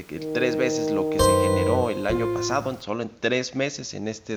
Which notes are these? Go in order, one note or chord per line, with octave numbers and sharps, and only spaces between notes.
D#3
F#2 B4 C5
A1 F4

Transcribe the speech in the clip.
tres veces lo que se generó el año pasado, solo en tres meses en este